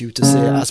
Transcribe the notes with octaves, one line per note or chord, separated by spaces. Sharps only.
C#3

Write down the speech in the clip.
you to say as